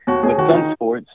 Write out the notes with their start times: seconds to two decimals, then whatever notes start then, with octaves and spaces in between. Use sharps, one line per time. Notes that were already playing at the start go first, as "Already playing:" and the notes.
0.07 D#2 F#4
0.23 D#2 G#4
0.38 D#3 F#4
0.49 F4
0.54 D#4